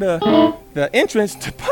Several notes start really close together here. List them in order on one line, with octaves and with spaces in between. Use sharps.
G#4 A3 D#4 E4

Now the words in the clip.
the, the entrance to